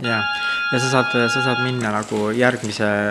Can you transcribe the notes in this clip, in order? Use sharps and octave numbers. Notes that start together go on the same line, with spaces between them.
G#5 F6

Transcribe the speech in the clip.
jah, ja sa saad, sa saad minna nagu järgmise